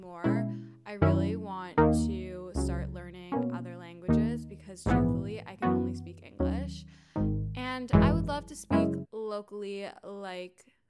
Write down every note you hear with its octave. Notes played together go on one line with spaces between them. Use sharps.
B2 G#3 C#4 E4
F#2 D#3 F#3 C#4 E4
D#2 D#3 A#3 D#4
C#2 C#3 F#3
B2 A#3 C#4
D#2 D#3 A#3 D#4
A#1 G#2 E3 B3
F#2 E3 B3 F#4
D#2 D#3 F#3 C#4
G#1 G#2 D#3
G#1 F#2 E3 G#3
F#2 C#3 G#3 C#4 E4